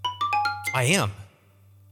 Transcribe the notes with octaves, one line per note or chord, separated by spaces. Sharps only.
B5
D6
G#5
F6
C7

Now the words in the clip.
I am.